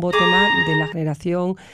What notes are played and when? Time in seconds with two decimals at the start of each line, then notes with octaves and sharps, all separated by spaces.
0.13 G#4 A#5 D6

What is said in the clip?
voto más de la generación